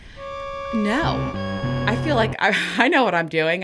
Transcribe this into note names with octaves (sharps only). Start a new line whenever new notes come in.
C#5 D6
C#2 C3
G2 C#5 G#6
F#1 C3 B3